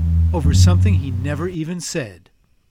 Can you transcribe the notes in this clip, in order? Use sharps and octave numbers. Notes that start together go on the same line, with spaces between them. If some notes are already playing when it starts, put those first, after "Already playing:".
Already playing: E2
E2
F#2